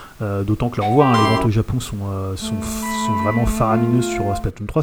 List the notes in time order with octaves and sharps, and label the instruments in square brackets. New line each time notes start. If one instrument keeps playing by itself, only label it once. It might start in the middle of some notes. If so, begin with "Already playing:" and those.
[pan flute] F#5
[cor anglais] G4
[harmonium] F#2 E4 [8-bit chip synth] C6 [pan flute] D6
[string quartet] A3
[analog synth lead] B5
F4